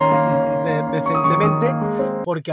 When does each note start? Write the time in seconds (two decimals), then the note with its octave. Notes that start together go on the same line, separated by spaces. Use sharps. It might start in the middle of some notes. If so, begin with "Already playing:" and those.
Already playing: D#3 A#3 C#4 A#5 C6
0.12 A#3
0.30 C#4
0.49 C#4
0.68 A#3
0.86 C#4
1.06 C#4 C#6
1.15 D#6
1.24 D#3 C#6
1.43 D#3 D#6
1.62 A#3
1.81 G#3
1.99 C4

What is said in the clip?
mm, decentemente, porque